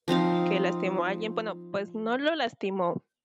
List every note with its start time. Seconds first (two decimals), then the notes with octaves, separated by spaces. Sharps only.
0.08 F3 C4 D#4 F5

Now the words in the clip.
que lastimó a alguien. Bueno, pues no lo lastimó,